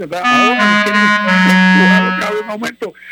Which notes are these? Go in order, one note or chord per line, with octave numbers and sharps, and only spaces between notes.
B3
G#3
G#3
F#3